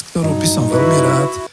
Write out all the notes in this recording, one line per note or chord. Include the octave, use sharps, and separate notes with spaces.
G2 F#3 D#4
E4 F#4 B4